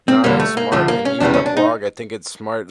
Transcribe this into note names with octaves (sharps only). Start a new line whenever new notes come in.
C4
F2 D3 G3 A#3
A3
A#3
D2 C#3 F3 A3
A#3
C#4
E2 C#3 E3 G3 D4
C#4
D4
D#4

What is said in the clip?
No, that's smart. And even the blog, I think it's smart.